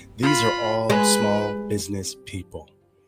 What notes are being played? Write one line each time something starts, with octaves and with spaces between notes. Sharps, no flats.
F4 B5
G#3 B4